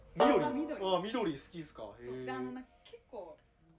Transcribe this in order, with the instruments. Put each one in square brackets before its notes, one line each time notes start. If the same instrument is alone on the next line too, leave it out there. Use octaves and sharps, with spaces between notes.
[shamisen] B3 A#4 D5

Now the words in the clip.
緑。あ緑好きですか？へそう。であのーな結構